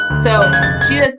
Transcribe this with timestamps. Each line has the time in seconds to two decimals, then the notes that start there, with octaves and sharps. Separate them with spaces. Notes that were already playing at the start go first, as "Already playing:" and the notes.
Already playing: F#6
0.10 D2
0.37 C#3 F3 F#6
0.53 G#6
0.63 F1 A6
0.81 G#6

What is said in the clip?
so she does